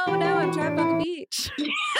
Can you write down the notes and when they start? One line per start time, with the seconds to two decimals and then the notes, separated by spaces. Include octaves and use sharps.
0.06 E3 G4
0.25 G4
0.34 E3
0.43 F#4
0.60 A2 D4
0.78 E4
0.88 E3